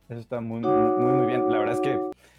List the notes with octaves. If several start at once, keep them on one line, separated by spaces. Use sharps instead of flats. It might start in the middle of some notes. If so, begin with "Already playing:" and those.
D#4 F#4 C#5 F#5 D6